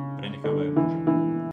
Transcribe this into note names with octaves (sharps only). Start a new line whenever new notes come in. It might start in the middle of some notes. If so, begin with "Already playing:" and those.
Already playing: C#3
D3
E3
E3